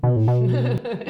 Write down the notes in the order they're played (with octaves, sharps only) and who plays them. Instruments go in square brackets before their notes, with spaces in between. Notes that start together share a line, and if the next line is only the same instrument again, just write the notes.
[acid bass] B2
A2
B2